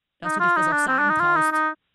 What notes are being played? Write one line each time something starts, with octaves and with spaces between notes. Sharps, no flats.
D#4
F4
D#4
D4
C4
D4
D#4
F4
D#4
D#4